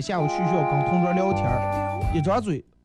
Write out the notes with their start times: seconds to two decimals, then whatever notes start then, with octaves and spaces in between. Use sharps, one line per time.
0.18 G#3 F4 G5
1.31 G2 D4